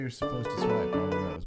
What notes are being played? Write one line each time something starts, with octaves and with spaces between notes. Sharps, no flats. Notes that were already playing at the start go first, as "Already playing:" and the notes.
D3 D5
B4
F#3 B3 A4
B4
D3 D5
B4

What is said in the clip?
you're supposed to swipe. All of that was